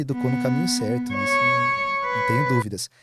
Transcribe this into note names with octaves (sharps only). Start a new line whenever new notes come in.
B3
C#5
B4